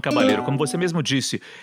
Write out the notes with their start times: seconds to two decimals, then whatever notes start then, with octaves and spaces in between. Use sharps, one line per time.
0.11 D4
0.20 C4
0.29 B2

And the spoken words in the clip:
Cabaleiro? Como você mesmo disse,